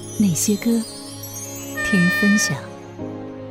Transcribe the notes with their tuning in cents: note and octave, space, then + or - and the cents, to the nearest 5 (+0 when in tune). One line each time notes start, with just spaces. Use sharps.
D5 +45